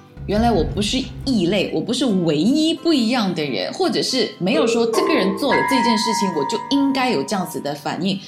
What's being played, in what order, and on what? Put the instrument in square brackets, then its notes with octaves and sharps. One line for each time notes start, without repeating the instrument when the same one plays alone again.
[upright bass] C#2
D2
F1
B1
C#4
C2
F3
[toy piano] A4 A#4
E4 F#4 G4 D#5 A5 C#6
[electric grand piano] A#5 B5 G#6 B6 C7